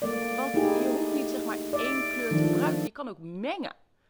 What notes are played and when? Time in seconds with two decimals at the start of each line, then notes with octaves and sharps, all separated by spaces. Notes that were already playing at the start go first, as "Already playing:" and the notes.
0.02 A3 A#3 D5
0.54 A3 D#4 E4 G4 G#4
1.73 D5 E5
2.31 D#3 F3 A3 D4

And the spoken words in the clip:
Want je hoeft niet zeg maar één kleur te gebruiken. Je kan ook mengen.